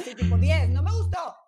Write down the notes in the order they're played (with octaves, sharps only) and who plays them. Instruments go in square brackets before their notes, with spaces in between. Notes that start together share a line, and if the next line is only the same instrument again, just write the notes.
[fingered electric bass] F2